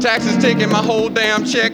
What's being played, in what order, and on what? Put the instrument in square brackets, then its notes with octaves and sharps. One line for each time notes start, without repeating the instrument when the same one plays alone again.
[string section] D3 F#3 A#3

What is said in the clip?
Taxes taking my whole damn check.